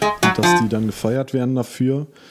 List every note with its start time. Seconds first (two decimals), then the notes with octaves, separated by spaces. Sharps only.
0.02 G#3
0.23 F#3
0.43 F3